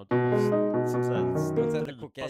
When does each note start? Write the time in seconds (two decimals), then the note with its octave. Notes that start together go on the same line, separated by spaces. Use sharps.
0.11 B2
0.32 G#3
0.52 D#4
0.74 B2
0.94 B2
1.15 F#2
1.35 D#3
1.57 A#3